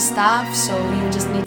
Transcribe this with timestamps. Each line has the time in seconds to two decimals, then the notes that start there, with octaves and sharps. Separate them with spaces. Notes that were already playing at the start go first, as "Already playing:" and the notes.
Already playing: B2 A#3 A#5
0.13 B5
0.65 E2 B2 G3 A#3